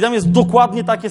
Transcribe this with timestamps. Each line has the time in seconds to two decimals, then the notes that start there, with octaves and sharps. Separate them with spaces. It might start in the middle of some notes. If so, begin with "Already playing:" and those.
0.22 F3